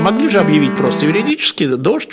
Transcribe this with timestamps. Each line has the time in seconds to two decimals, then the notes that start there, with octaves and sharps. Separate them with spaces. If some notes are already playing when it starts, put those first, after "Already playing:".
Already playing: A3
0.39 G3
0.76 G3
0.85 E3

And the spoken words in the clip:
Могли же объявить просто юридически дождь.